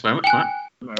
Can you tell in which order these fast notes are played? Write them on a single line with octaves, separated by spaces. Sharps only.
G5 G#5 F#6